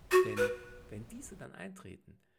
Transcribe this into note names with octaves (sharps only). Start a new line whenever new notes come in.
F#4
B4